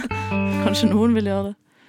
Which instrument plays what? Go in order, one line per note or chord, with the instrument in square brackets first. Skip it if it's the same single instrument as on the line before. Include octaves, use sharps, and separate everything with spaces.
[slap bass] G2 [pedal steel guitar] A4
[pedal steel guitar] G3
D4